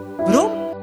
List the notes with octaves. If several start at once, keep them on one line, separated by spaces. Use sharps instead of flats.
E4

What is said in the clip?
Warum?